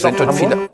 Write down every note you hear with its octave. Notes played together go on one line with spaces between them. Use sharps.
G3
F#3
G3